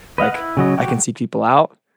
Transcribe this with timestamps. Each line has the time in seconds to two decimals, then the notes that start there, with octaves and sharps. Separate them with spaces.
0.18 B4 D#5 F5 F#5
0.34 E4
0.57 C#3 F#3 D#5
0.78 F#4 G4